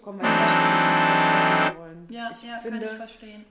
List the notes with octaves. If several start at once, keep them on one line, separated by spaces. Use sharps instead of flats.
E3 F#3 C4 D4 D#4 A4